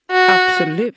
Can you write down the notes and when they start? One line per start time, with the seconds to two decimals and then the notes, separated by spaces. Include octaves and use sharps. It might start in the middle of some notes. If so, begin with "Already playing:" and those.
0.11 F#4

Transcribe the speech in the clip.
Absolut.